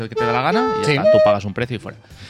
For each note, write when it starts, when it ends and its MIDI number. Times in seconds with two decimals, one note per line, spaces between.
0.15 0.36 69
0.50 0.91 69
1.03 1.31 75